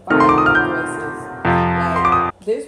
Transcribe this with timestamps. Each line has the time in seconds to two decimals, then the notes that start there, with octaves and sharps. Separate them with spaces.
0.10 C3 D#3 A3 C4 D#4 F6
0.20 C6
0.29 D6
0.38 D#6
0.46 F6
0.55 G6
1.45 F2 C3 F3
1.96 C6
2.05 D6
2.12 D#6